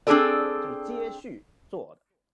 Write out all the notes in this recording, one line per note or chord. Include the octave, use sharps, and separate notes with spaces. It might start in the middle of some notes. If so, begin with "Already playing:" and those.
C4 D4 E4 G#4 A4 D5